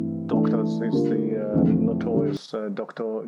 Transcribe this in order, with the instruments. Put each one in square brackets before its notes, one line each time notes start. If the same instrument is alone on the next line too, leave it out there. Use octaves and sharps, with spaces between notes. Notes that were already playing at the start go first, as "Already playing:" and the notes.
Already playing: [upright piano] G2 E3 A3 C4 E4
E3 A3 D4 A4
D3 G3 A#3 F4
E2 D3 F3 A3 C4
D3 G3